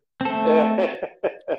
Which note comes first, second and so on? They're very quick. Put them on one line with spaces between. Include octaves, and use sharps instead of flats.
C4 A4 A3